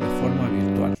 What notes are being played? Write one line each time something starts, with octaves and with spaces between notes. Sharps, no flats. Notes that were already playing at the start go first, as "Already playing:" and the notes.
Already playing: F#3 B3 D4
F#2
G2